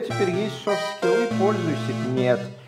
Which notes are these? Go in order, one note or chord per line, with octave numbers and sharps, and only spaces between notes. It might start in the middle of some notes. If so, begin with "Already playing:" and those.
A#2 E5 G5
C3
D#5 G5 B5
A#4 C5 F5
A#2 A3
G3